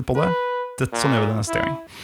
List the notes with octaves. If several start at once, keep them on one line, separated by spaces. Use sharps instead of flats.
B4
A#2
E4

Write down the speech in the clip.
litt på det. det sånn gjør vi det neste gang.